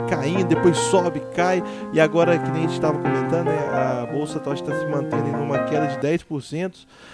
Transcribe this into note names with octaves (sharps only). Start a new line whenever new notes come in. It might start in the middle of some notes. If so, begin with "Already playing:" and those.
Already playing: A#2 A#4
C4
A#2
C4 A#4
C4 A#4
C4
C4
C4 G#4
G#3
G#3
G#3
C3 G4
C3
F3
F3
C3 G4
C3
D4 G#4
A#4
A#3 C5
F5
D#5
D4
D#3
C4
F3
D#3 C5
D#3
A#2
A#2
C4 D#5
C4 F5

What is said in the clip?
caindo, depois sobe, cai, e agora, que nem a gente estava comentando, né? A Bolsa está se mantendo em uma queda de 10%.